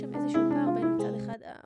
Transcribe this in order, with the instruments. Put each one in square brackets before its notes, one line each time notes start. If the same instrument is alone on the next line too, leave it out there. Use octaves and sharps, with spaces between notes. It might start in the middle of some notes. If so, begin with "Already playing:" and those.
Already playing: [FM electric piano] C3 G#3 C4 G#4
[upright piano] D4
[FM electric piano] C3 G#3 C4 G#4 [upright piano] E4
[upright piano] D4
F4
E4
[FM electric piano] C3 G#3 C4 G#4